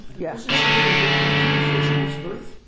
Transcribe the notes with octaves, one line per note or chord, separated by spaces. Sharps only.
D3 C#4